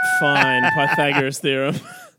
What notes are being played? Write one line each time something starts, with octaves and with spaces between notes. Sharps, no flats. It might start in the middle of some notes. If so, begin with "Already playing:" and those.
Already playing: F#5
A5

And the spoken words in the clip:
Fine, Pythagoras theorem.